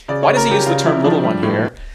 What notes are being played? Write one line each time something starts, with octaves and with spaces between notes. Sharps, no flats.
C#3 D5
C#3 C#5
A#4
C#3 G4
C#3 F4
F3 E4
F3 D4
G3
A2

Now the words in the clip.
Why does he use the term little one here?